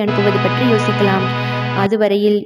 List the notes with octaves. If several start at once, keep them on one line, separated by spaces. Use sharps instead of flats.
B2 G#3 B3 E5
D#5
B2 G#3 B3